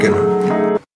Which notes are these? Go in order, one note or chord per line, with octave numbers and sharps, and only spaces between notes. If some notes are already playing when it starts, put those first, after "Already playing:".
Already playing: F#3 A3 D#4 G#4
F#3
A3 D#4 G#4